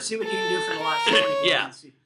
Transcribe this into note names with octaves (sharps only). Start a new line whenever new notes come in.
A4
A#4
C#5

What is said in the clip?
See what you can do for the last 20 games. Yeah.